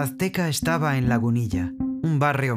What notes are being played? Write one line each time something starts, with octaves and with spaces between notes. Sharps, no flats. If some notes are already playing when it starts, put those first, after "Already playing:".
Already playing: C4
B3
B3
A#3
C4
C4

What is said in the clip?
Azteca estaba en Lagunilla, un barrio